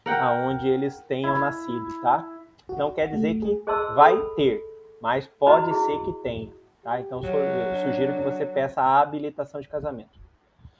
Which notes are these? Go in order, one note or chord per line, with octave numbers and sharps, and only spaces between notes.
A#4 F#5 G5
E4
F#4
A3
G#4
G#4 C5 D#5 A5 C6 E6
A4 B5
E4 F#4 B4 D#5 A#5 B5
E4 G#4
G4
F#3
D4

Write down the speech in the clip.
aonde eles tenham nascido, tá? Não quer dizer que vai ter, mas pode ser que tenha, tá? Então sugiro que você peça a habilitação de casamento.